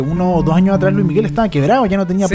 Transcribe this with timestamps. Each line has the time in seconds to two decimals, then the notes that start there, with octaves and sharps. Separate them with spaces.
0.16 F#3
0.75 D3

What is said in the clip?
uno o dos años atrás Luis Miguel estaba quebrado, ya no tenía Sí.